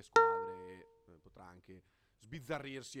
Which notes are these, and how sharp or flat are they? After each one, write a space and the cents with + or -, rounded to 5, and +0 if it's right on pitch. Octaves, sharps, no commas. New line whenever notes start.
A#4 -35